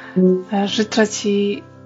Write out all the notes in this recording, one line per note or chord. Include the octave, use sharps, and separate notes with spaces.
F#3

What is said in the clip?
E, życzę Ci